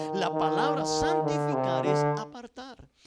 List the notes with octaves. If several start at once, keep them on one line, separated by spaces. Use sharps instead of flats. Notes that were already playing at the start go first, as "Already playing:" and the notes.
Already playing: D#3
D#3
D#3
D3
C3
D3